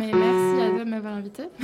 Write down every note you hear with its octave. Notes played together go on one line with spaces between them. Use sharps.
F#3